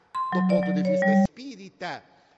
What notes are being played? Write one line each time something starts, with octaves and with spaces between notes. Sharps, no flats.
C6
F#3
D5
F#3
C#5
G3